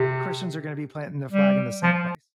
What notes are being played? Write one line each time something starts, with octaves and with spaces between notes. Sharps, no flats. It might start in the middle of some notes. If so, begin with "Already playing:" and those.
Already playing: C3
G3
F3